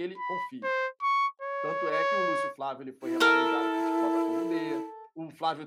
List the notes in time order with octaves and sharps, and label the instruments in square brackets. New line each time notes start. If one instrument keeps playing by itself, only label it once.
[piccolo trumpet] B5
C5
C#6
C#5
C#5
[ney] E4
[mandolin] A4 A#4 F6